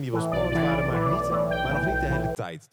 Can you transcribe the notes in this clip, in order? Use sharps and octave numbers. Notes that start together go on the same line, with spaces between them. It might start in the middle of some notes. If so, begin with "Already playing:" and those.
A2 E3
B1 D5
A2 E3 D5
B1
A2 E3
B1
A2 E3
B1 G5
A2 E3
B1
A2 E3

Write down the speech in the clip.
die wel spannend waren, maar, niet, maar nog niet de hele tijd.